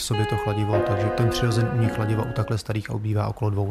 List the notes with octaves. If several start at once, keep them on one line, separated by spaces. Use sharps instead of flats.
G#4
B3 F4 C5 D#5
B1 C#4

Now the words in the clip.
v sobě to chladivo, takže ten přirozen únik chladiva u takhle starých aut okolo dvou